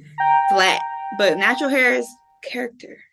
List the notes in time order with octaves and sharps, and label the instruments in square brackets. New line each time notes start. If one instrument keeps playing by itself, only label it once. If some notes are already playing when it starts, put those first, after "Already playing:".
[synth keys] G5 A#5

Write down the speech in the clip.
flat, but natural hair is character.